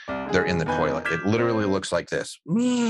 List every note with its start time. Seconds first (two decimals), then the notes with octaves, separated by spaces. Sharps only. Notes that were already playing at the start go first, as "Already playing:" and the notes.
0.08 C2 D5
0.25 D3 G#3 G#4
0.66 E2 D#3 B4 G#5 G6
1.05 D6 F6 G6 G#6 B6 E7
1.38 C4